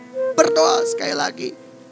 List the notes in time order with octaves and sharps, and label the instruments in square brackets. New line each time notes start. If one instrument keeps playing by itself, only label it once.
[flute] C5
A#4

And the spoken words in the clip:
Berdoa sekali lagi.